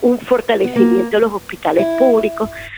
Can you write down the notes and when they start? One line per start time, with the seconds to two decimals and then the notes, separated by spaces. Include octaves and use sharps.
0.64 B3
0.76 A#3
1.79 E4